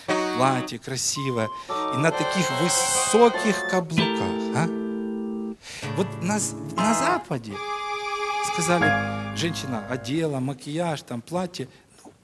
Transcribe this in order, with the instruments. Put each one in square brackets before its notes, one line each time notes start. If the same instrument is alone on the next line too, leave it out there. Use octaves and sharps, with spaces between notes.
[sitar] F#3 D#4 F#4
[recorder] C6
[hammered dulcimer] F#3 A4 D#5 [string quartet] D#4 [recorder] D6
[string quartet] C5 F#5 G5 [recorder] D5 [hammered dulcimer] A5
[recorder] C#5 [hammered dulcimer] E5 A#5 B5
[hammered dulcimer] D#5 C#6 [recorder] D#6
[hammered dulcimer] F3 F#3 A3 [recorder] A6
[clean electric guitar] A3 E4 G4 A4 A#4
[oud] A2 C#3 D4
[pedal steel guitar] E3 D#4 C6 [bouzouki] F4 G#4 [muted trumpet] E5
[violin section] G#4 D6
[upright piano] G#1 F5 G#6